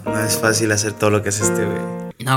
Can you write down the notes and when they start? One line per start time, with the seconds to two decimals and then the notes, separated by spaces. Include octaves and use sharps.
0.06 A#3 D#4 A#4
1.40 F3 A#3 F4 C5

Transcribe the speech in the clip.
No es fácil hacer todo lo que hace este güey. No,